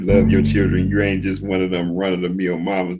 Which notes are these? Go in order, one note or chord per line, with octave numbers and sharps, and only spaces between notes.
G1 A3